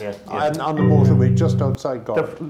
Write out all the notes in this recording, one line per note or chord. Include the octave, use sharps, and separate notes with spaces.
G2 B2 F#3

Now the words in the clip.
Yes, yes, on, on the motorway just outside Gort.